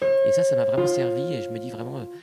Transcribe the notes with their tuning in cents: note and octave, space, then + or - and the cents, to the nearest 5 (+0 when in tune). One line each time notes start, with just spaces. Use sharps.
C#5 -45
F4 +10